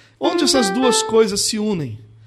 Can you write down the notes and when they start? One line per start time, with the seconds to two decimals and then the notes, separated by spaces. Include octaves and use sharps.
0.24 F4
0.54 G4
0.83 A4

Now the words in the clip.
Onde essas duas coisas se unem?